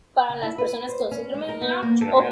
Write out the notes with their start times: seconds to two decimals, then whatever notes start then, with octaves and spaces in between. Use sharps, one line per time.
0.29 C#3
0.43 E4
0.58 B4
0.89 C5
1.11 C#4
1.34 G#3
1.49 A#4
1.61 B3
1.82 A#3
2.02 A4
2.16 F#4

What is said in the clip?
para las personas con síndrome de Down Síndrome o